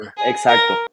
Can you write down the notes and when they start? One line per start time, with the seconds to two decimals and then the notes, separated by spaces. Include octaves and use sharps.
0.17 G#4
0.48 A#4